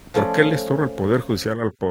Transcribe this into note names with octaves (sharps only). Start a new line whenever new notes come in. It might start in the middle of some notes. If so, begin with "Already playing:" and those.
F3 A3 C#4 D5